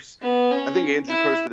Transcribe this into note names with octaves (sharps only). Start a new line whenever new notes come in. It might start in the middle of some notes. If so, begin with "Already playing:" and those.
B3
C#4
E4